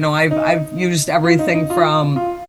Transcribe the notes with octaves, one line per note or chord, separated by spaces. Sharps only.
D#4
F4
D#4
D#4
F4
F4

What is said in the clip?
know, I've I've used everything from